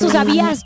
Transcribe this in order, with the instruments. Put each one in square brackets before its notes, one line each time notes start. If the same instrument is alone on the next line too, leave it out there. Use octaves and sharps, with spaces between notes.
[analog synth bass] G#3